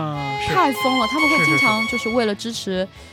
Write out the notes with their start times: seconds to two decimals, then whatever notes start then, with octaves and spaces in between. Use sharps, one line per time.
0.14 G#4
0.77 C6
1.18 C#6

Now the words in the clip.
太疯了。他们会经常就是为了支持